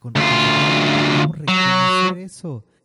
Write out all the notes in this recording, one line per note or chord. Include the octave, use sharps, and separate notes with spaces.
D2 F4
F#3